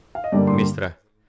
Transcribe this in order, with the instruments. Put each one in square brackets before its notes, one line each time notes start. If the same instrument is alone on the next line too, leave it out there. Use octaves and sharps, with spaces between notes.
[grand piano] F5
D#5
G2 D3 G3 A#3 D5
C6